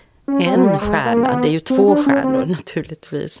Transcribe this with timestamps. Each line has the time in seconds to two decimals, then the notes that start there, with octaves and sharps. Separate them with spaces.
0.28 C#4
0.46 C4
0.55 F#3
0.64 G3
0.82 G#3
1.06 A#3
1.23 C4
1.29 B3
1.70 C4
1.88 D4
2.06 C#4
2.24 C4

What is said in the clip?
en stjärna. Det är ju två stjärnor naturligtvis.